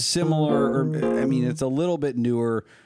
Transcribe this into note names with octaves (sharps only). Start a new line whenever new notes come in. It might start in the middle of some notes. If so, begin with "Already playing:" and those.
D#3
A#3 F4 G#4 C5
D#3
A#3 F4 G#4 C5
D#3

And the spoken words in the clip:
Similar, or I mean, it's a little bit newer,